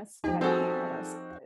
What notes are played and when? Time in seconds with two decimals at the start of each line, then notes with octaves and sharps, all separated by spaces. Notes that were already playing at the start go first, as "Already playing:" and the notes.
0.24 F3 D#4 G4
0.41 G3 C4 F#4 G#4 A4